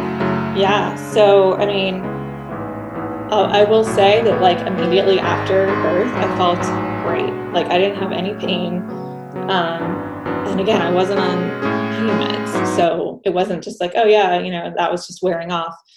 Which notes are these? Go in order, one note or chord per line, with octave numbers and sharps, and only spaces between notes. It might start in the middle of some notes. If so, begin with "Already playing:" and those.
Already playing: F#2 C#3 F#3 A3 E4
F#2 C#3 F#3 A3 E4
C#3 G#3 D4
C#3 G#3 D4
C#2 C#3 G#3 B3 E4
C#2 C#3 G#3 B3 E4
A1 G#2 E3 B3 E4
A1 G#2 E3 B3 E4
B1 A2 F#3
B1 A2 F#3
A2 E3 B3
A2 E3 B3
G#1 G#2 G#3
G#1 G#2 G#3
A1 G#2 F#3
A1 G#2 F#3
B2 G#3 D4 F#4
B2 G#3 D4 F#4
A2 F#3 A3 C#4 G#4
A2 F#3 A3 C#4 G#4
C#3 F#3 B3
C#3 F#3 B3
G#1 F#2 E3 B3 D4
G#1 F#2 E3 B3 D4
B2 G#3 C#4 G#4
B2 G#3 C#4 G#4
A2 G#3 C#4 G#4
A2 G#3 C#4 G#4
G#2 F#3 B3 E4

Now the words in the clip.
Yeah. So, I mean, uh, I will say that like immediately after birth, I felt great. Like I didn't have any pain. Um, and again, I wasn't on pain meds. So it wasn't just like, oh yeah, you know, that was just wearing off.